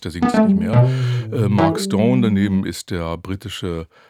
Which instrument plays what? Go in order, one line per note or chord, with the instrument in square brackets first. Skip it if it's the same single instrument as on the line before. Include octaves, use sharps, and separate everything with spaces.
[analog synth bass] B3
A3
G3
A3
B2
C3
B2
A2
B2
E3
A3
G3